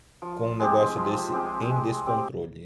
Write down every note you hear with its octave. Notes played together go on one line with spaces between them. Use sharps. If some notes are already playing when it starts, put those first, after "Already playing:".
F3
G#3 C4 G4
F3
G#3 C4 G4
G#3
C4 G4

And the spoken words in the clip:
com um negócio desse em descontrole.